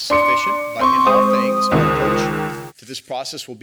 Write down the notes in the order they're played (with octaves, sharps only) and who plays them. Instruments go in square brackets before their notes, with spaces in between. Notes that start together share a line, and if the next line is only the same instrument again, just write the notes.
[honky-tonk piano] D4 C6 C#7
C4 C6 C#6
[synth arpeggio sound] G#3 C5 D#6
[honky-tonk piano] C#2 D#3